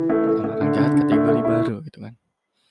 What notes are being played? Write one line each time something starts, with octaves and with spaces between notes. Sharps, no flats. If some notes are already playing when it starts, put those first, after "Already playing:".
Already playing: E3
A3
A3
A3
D3
D3
D3
A3
A3
E4